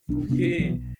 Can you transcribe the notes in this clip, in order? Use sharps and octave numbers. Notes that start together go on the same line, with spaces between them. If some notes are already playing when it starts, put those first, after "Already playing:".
B1 D4
C3 B3 D4
B1 B2 E3 F#3
B1